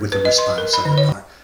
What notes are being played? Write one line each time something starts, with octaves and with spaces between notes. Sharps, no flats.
B4
D#5
C6
A#4
B5
D3
C#5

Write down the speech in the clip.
with a response on the part.